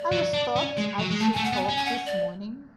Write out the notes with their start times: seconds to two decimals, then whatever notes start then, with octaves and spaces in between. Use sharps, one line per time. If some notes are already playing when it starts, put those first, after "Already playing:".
Already playing: D5
0.12 F#3
0.34 D4
0.56 C#4
0.77 G#3
0.99 F#3
1.10 G#3
1.20 A3 A5
1.32 A3 G#5
1.44 F#5
1.53 B3
1.56 G#5
1.69 C#4
1.77 G#5
1.85 F#5
2.06 D5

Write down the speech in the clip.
I just thought I should talk this morning